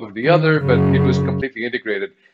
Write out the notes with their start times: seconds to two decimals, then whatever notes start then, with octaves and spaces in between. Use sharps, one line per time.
0.24 D#3
0.60 F#2 C#3